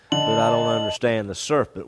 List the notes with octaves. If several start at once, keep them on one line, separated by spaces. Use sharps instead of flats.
D3 D#5 A5 F#7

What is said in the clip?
but I don't understand the serpent.